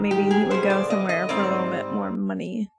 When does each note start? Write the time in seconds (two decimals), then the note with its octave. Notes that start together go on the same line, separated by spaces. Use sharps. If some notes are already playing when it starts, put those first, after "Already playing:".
Already playing: G#2 D#3 G#3
0.11 G4
0.31 G#4
0.50 B2 B3 C5
0.70 D5
0.90 D#5
1.09 D#5
1.29 G#2 G3 C4 D5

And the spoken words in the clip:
maybe he would go somewhere for a little bit more money